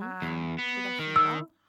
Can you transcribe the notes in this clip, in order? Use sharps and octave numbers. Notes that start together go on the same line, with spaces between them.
E2
B3
D#3
E6